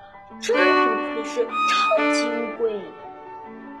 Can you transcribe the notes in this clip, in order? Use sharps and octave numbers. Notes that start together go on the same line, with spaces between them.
D4 F#4
D4
D#6
D4 A4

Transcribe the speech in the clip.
真不愧是超级乌龟！”